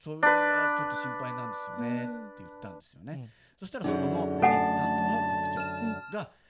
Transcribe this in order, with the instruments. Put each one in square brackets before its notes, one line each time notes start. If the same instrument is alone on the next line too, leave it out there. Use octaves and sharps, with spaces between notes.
[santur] D4 B4
[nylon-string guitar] F#2 D3 [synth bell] D#4 G#4
[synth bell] A3 [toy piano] A4 F#5 G#5 [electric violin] A5
[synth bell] F6 E7